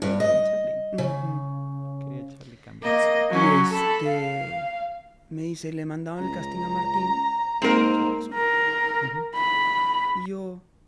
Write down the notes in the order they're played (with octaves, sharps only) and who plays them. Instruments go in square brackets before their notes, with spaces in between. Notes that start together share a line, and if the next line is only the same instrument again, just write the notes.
[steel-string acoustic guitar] G2
D#5
C#3
[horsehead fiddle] A#3 D#5
F#3 C#4
A4 B5
F5
[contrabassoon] C#2 [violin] A#5
[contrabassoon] G#2 [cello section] A#3 [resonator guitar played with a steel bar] C4 A#4
[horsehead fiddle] A#4
B5